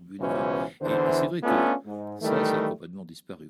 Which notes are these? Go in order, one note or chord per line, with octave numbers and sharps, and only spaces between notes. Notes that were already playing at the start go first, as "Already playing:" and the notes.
C#2 B2 E3 F#3 C#4 C5
E2 D3 E3 C5
A3 B3 C#4 D4 F4
G#2
D#3 E3 G3 A3